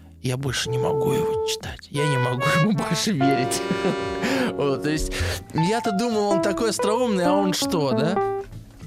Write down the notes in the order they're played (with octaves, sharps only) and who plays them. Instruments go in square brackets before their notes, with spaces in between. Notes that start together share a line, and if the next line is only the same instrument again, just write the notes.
[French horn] A4
[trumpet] B4
C#5
A3
[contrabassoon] F#2 [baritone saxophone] G3 [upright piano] F4
[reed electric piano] A5
F5
E4
B4
D4
C#4
A3
G4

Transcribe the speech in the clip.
я больше не могу его читать. Я не могу ему больше верить. вот, то есть я-то думал, он такой остроумный, а он что, да?